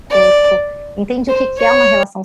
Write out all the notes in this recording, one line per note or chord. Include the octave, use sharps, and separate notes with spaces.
D5
C5
C#5